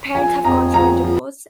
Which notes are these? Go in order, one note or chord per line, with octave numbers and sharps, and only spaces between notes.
F3 G#5
F2 A#5
F3 A#5
F3